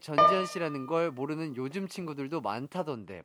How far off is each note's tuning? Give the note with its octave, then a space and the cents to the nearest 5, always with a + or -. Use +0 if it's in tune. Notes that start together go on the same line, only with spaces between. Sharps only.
D5 +40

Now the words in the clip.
전지현 씨라는 걸 모르는 요즘 친구들도 많다던데.